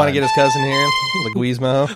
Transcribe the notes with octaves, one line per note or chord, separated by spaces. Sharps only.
A5
C6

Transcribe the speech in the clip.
want to get his cousin here, Leguizamo?